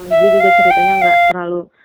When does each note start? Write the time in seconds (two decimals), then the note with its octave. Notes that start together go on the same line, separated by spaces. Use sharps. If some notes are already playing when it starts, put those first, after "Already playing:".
0.10 E5
0.40 F5
0.70 G5
1.01 F5